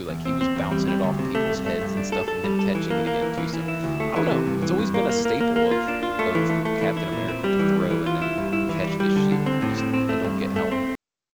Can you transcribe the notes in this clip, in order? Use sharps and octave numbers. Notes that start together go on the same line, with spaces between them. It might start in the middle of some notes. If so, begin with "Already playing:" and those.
E2
C4
C4
E2
G3
G3
D2
C3
A3
G2
A3
G2
D4
A4
A4
G3
A4
E3
A#3
A#3
E3
E3
E3
E4
D2
A3
E3
C3
G2
E3
G2
A#3
A#3
A#3
A#3
A#3
F4
D4
F4
A3
E3
A3
A3
E3
E4
A#2
C4
G3
E3
E3
E3
F4
E4
G2
E4
E3
G3
G3
D3
D3
C4
A2
C4
C4
A3
G2
G2
A3
C4